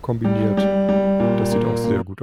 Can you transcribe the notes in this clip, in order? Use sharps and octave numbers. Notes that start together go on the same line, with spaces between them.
G3
G3
G3
A#2
A#3
A#3